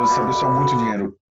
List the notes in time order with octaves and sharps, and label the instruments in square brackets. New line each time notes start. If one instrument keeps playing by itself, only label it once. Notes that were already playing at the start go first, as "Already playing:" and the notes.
Already playing: [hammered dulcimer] G3 F4 G4 A4 B4
B2
B2
B2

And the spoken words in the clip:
saber se é muito dinheiro